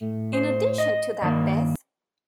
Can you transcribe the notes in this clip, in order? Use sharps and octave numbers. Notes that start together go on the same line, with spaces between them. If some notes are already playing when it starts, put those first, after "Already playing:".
Already playing: A2 A3
C5
D#5
G2 D#3 A#3 D5